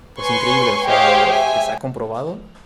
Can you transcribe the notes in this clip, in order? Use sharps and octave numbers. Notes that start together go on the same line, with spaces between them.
B4 C#5 G#5 C6 C#6
G4 G#4 C5 C#5 D#5 F5
E5 G#5